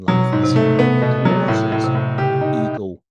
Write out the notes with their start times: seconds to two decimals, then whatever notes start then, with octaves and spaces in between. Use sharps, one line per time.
0.08 B2 F#3
0.32 G#2
0.44 C3
0.56 A3
0.79 C3 B3
1.02 B2
1.25 F#3
1.48 A2
1.72 A2
1.84 C3
1.95 A2
2.18 C#3 G4
2.41 D#4